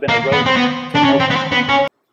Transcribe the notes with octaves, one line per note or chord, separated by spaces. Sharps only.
A#3
B3
C4
B3
D4
C#4
C4
B3
C4
B3
C#4